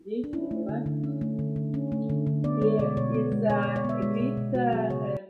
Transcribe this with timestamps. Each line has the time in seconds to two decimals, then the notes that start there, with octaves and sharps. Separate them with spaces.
0.24 D4
0.33 C#4 E4
0.51 A3
0.69 D3
0.86 D3
1.04 C#4
1.21 A3
1.39 D3
1.56 D3
1.74 C#4
1.92 A3
2.10 D3
2.27 D3
2.44 B3 D5
2.62 G#3 C#5
2.79 B2 D5
2.97 B2 C#5
3.14 B3
3.32 G#3
3.49 B2 C#5
3.63 D5
3.67 B2
3.76 C#5
3.85 B3 E5
4.02 G#3 C#5
4.20 B2
4.37 B2
4.55 B3 F#4
4.72 F#3 G#4
4.90 C#3 C#5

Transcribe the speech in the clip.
здесь, среди вас. It is uh, a great uh,